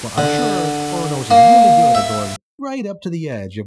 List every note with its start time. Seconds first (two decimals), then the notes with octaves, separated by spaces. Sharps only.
0.18 D3
1.31 A#3
1.95 E5